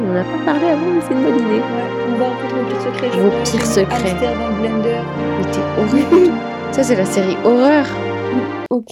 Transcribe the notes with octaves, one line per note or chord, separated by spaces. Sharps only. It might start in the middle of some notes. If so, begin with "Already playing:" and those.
Already playing: A#2 F3 C4 D#4
A#5
G#5
A#4
A#2 G3 C4
G4
G#4
A#4
D#2 D3 F3 D5
D#5
F5
D5
D5
C5
F2 D3 G3 A#3 D4 A#4
D5
F5
G#2 G3 D4 F4
A#4
G4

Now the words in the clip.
On n'en a pas parlé avant, mais c'est une bonne idée. Ouais, on va raconter vos pires secrets. Genre, Vos ouais, pires j'ai mis secrets. hamster dans le blender. Mais t'es horrible, toi. Ça c'est la série horreur. Ok.